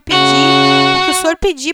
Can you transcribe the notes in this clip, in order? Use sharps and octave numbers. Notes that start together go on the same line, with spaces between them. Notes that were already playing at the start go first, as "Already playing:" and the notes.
C#3 F#4